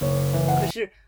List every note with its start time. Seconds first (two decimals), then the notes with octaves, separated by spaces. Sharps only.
0.01 F#1 C#5
0.33 E3
0.48 F#5